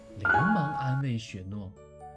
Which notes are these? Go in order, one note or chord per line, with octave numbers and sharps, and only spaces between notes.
G#5 C#6 F6 F#6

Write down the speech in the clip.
连忙安慰雪诺